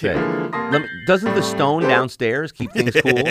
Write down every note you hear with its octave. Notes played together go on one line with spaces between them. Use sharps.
D3 E3 F3 G#3 A#3
F1 A#3 A5 C6 D#6 A#6
G6 A6 C7 F#7
F2 A2 G3 A3 D5
G#3 C4 G4 A4 B4 C5